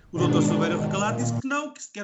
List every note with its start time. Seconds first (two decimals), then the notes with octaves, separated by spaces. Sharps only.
0.13 G#2 B2 D#3 D4
0.61 D#3
1.04 A#2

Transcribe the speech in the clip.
o doutor Silveira Regalado disse que não, que